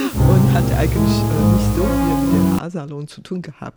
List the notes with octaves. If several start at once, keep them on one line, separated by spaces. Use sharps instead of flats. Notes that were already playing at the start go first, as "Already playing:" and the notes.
G#1 C#2 G#2 C3
C2 A#2
A2 G#3
A#1 G#2
F3 C#4
F#2 E3